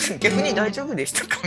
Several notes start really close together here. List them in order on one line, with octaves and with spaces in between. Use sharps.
A3 F#3 G3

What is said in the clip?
逆に大丈夫でしたか？